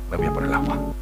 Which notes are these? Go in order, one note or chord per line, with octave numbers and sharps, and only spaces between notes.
C#3 F#3 A3 G#4
C#4
D3 F#3 A3 D4